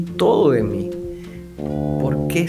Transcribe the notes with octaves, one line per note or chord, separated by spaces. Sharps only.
F3
D2